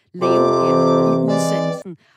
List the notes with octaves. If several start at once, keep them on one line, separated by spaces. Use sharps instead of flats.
F2 C3 C4 F4 D6
E3 C4
G#3 D5